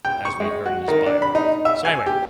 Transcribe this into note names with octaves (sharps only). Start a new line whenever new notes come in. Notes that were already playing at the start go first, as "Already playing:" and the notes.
G5
C#6
G#3
F#4
D#3
D4
B5
D#4
E5
G#5
G4